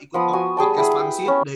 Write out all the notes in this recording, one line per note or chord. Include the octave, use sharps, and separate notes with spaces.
F3 B3 D#6
F#4 G#5
G3 G#4 G5 A5
E4 G#4 F#5
G5
B3 C#4